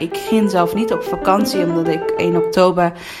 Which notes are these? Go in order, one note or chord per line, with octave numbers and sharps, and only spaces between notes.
G4
A4
B4
A4
A4
B4
G4
D4
C4
D4
E4
G4
A4
A4
A4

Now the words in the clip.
Ik ging zelf niet op vakantie omdat ik 1 oktober